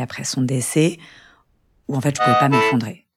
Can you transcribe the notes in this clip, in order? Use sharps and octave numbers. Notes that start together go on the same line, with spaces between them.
D#5 F#5
E4 A4 B5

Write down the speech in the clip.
après son décès, où en fait, je pouvais pas m'effondrer.